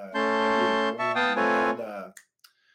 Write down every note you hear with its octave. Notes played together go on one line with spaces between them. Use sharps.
A3 C#4 A5 C6 G6
E5 A5 C#6
B3 F5 G5 A5 D#6
A3 C4 F4 B4 C#5 G#5